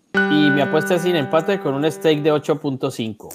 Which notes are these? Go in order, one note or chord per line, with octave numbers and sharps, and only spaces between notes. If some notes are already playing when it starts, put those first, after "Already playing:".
G3 F#6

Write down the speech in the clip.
y me apuesta sin empate con un stake de 8.5.